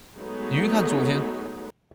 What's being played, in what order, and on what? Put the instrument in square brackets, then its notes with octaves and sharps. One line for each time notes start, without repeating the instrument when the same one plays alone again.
[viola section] F#3 G#3 A3 B3 D#4